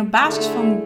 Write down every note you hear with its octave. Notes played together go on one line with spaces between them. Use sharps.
D3 A3 E4 G#4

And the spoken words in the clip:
op basis van